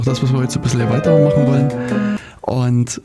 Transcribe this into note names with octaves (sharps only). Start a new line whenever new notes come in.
D#2 G#4 C5
D#2
D3
F3
G#2 G#4 C5
C5 D#5
G#2
B4 D5
G3
B3
B2
B2
G#3 G#4 C5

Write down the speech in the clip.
auch das, was wir heute so ein bisschen hier weitermachen wollen. Und